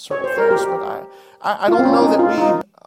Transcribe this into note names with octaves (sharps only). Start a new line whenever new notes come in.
C#5
C5
A#4
G4
F4
C4
C#4
D#4
F4
D#4